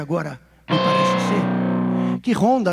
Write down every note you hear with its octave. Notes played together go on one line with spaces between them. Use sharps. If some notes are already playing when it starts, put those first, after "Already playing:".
B1 C5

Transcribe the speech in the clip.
agora me parece ser, que ronda